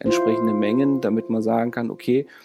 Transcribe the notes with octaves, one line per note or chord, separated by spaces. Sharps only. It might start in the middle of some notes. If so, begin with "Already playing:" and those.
E4 F4 C5